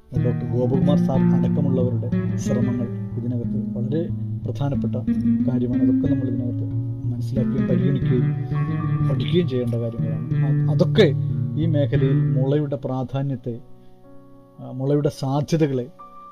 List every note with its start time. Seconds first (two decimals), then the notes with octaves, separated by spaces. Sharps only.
0.16 A#2 D#3
0.49 A#2
0.74 F#3
0.82 A#2 F3
1.14 A#2 F3
1.47 A2
1.80 A2
2.12 A2 F#3
2.29 G3
2.45 A2 G#3
2.62 G3
2.78 A2
3.11 A2
3.44 A#2 G#3
3.76 A#2
4.09 A2
4.42 A2
4.74 A2 A3
5.07 A2 A#3
5.15 A3
5.25 A#3
5.40 A2 B3
5.73 A2 C4
6.05 A2 C#4
6.38 A2
6.71 A#2
7.04 A#2
7.36 B2 A3
7.58 G#3
7.69 B2 F3
7.80 F#3
8.01 B2 D3
8.18 D3
8.35 B2
8.51 D3
8.67 A2 D#3
8.84 D3
9.00 A2 D3
9.17 D3
9.33 A#2
9.66 A#2
9.98 B2 D#3
10.31 B2 D3
10.64 A2
10.97 A2
11.29 A#2
11.62 A#2
11.95 B2 D3
12.27 B2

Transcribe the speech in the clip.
ഡോക്ടർ ഗോപകുമാർ സാർ അടക്കമുള്ളവരുടെ ശ്രമങ്ങൾ ഇതിനകത്ത് വളരെ പ്രധാനപ്പെട്ട കാര്യമാണ്. അതൊക്കെ നമ്മൾ ഇതിനകത്ത് മനസ്സിലാക്കുകയും പരിഗണിക്കുകയും പഠിക്കുകയും ചെയ്യേണ്ട കാര്യങ്ങളാണ്. അതൊക്കെ ഈ മേഖലയിൽ മുളയുടെ പ്രാധാന്യത്തെ മുളയുടെ സാധ്യതകളെ